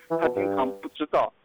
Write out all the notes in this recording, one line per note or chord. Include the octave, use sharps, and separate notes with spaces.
E3
B2
G2